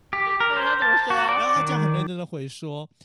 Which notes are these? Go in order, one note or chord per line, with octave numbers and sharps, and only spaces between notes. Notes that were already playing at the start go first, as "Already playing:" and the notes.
G4
A#4
C5
A5
F#4
D5
D#3